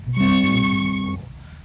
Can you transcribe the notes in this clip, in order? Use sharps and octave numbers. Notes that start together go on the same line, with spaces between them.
G3 C4 C#6